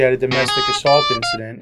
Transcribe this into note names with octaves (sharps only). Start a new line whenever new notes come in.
B2
G#4
D5
F5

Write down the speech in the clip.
had a domestic assault incident